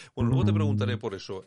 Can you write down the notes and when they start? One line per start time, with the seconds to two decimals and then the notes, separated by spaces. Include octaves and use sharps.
0.20 A#2
0.31 C3
0.42 G#2